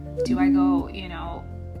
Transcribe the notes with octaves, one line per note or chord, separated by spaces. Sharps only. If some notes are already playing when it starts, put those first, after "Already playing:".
B4
B3
C#4